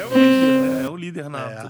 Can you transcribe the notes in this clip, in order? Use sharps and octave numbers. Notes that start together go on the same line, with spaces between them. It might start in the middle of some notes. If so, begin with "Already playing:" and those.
C4